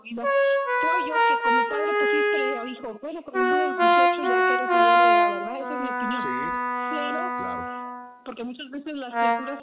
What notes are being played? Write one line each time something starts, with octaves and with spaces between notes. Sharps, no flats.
C#5
B4
A#4
A#4
G#4
F#4
F4
F#4
F4
B3
A#3